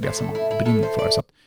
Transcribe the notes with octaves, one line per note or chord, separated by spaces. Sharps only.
A2 A3 C5
A4
E4
E4
A2 A3 A4
C5
D5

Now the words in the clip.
det som man brinner för. Så att,